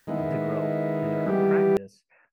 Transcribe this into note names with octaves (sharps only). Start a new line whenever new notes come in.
D#3 G#3 B3 E4
E3 G3 B3 G4